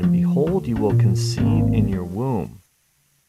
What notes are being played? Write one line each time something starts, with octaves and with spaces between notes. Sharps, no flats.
F3
D2
C#4
A#2
G#1 A#3
G3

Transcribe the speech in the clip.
And behold, you will conceive in your womb